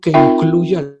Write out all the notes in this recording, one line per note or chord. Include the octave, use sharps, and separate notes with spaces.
C4 D#4 F4 A#4 E5 G5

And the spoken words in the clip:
que incluye a